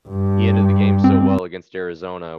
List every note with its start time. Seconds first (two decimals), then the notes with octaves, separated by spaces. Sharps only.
0.08 G2
1.04 C4